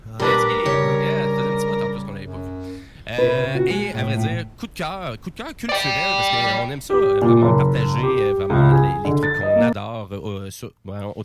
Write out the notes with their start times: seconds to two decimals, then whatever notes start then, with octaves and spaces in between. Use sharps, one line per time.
0.20 G3 D4 G4 A#4 B4
0.65 C#3 G3 G4 C#5
2.22 F#2
3.18 B4
3.34 C#3
3.55 F#4
3.70 G#3
3.94 A2
4.16 A2
5.69 D5 G5
6.90 G4
7.21 A#2
7.42 F#1
8.03 G4
8.50 C#2
8.72 G#4
9.05 D3
9.23 A6
9.43 D#5
9.56 A#3